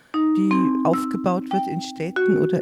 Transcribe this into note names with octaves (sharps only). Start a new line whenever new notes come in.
D#4
C4
E6
G5
F#4